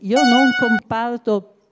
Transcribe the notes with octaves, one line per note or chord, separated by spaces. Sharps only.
F#5